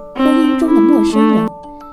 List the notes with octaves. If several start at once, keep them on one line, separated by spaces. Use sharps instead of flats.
C4
E4
A3